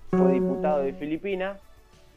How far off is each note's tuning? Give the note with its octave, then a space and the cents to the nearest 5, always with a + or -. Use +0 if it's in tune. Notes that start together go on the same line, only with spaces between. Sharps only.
F#3 +0 C#5 +0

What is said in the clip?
fue diputado de Filipinas,